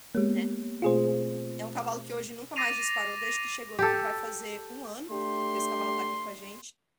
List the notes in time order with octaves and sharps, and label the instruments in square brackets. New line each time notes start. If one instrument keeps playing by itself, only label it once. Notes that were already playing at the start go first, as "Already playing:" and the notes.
[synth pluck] G#3 A#3 [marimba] B3 G4 C#5
[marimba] B2 A3 C4 [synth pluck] F4 G#4 C5
[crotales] D6 A6 A#6 C7 D#7 F7
[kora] G4 A4
[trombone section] A3 D4 G4 [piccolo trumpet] C6